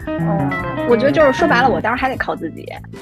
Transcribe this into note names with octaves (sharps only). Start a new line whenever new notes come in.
D#4
E3
C#3
E5
C5
D#4
G#3
C#3
A#5
F4
F3
D2